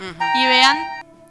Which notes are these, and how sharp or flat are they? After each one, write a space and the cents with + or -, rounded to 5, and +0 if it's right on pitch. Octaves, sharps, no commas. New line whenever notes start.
G5 +0 A#5 +0